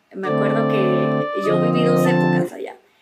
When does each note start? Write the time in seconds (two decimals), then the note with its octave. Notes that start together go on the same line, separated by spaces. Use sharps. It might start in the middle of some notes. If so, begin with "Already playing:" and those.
0.24 D3 A3 C4 D5
1.44 D3 F3 C4 D#5
1.73 D#5
2.04 A5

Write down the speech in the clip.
Me acuerdo que yo viví dos épocas allá.